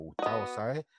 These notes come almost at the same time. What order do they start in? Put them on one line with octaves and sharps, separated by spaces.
F#4 D#5 B3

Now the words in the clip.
Gustavo Sáez,